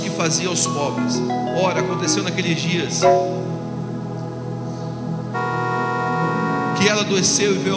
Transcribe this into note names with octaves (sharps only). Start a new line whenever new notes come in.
C#6
A5
B3
F#4
F#5
D#5
A5
F#4
D6
D#4
F#4 C#5 F5 B5
B3 F#4 A#4